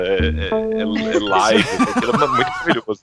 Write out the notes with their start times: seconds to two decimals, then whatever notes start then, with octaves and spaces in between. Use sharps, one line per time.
0.20 D#2
0.52 A3
1.27 F6
1.79 D6
2.41 F#5